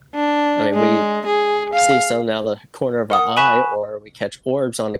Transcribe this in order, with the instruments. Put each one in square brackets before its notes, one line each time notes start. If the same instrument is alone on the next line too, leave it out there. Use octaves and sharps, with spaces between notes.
[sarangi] D4
G#3
G#4
F5
[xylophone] A#4 F#5 D#6
G#5 B5 C#6 F#6 B6 E7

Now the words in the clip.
I mean, we see something out of the corner of our eye, or we catch orbs on the